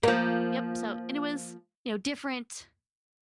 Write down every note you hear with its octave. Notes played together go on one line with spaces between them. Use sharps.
F3 A#3